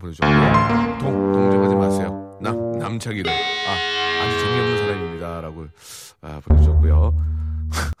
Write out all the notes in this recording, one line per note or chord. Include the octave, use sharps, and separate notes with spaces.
D2
A1
C6
A#3
G2
A#2
G#4 F#5
D#2